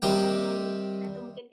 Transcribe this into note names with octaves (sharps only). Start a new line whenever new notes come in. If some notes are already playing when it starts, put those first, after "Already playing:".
C3 D#3 G3 G5